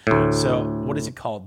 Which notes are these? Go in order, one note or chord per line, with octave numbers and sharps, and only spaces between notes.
D2 A2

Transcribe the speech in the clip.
Yeah. So what is it called?